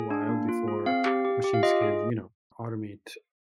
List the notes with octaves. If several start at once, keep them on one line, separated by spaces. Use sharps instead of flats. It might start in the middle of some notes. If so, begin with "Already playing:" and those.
Already playing: G#4 G#5
D4
A#3
F4
G#4
C4 F5
G4
G4
G4
F5
F4 D#5
G#4